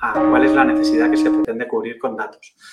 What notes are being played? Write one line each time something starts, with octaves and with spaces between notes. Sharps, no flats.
D#4 C#5 D#5 G5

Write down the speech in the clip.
cuál es la necesidad que se pretende cubrir con datos.